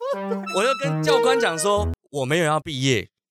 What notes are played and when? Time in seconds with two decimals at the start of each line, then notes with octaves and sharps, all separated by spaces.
0.13 G3
0.46 E6
0.83 D#3
1.07 A#4
1.37 F#6
1.56 D#5
1.76 E2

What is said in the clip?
鬼？我就跟教官讲说，我没有要毕业，